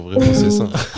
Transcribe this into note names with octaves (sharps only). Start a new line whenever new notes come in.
C4
G#3